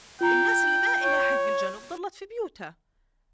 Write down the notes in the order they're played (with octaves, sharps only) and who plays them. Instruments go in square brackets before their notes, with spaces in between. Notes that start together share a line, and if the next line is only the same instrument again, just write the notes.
[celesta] F4 A#5 [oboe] G5
[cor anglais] C#5